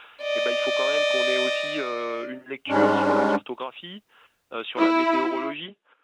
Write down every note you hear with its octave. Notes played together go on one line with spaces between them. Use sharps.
D5 D#5
G#2 G3 G#3 C#4 D4
E4